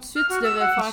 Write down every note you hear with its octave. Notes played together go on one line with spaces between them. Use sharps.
F6
F#4
E6
F#5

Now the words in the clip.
de suite tu devrais faire